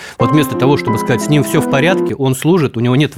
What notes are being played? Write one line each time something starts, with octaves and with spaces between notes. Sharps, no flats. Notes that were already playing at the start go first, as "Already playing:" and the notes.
C4 C6
F3
G#3 B5
E4
B3
F3